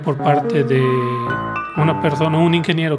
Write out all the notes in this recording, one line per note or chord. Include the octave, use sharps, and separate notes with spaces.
C#3 F#5
A#3 A#4
C6
A1 F#6
D6 E7
G2 A5 D#6